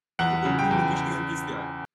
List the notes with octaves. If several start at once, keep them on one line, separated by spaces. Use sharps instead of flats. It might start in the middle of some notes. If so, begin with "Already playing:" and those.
E2 F#5
C#3
G5
E2